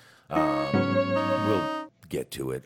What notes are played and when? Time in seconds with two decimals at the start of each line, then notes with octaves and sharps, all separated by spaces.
0.36 D#4 C#5
0.74 G#2 F#3 B3 C#4
1.15 D#4